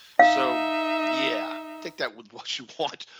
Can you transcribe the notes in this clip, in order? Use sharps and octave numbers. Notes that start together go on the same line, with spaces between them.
D#4 E5 F5